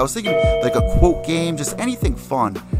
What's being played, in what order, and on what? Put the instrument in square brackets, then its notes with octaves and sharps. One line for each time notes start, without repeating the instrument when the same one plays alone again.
[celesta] A#4 E5 C#7 G7